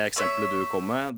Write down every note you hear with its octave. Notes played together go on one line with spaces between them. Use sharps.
A3 C#5 E5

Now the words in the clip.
eksempelet du kom med,